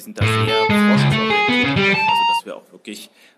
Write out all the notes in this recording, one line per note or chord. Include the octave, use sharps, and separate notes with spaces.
A2
A4
G#3
C#2
A3
G#4
B3
C#3
G3
A5
A#5